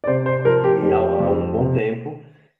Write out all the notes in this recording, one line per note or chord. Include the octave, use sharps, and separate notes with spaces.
D5
C3 C5
C5
F3 A#4
G4
F2 G4
F2
C3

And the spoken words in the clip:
e há, há um bom tempo,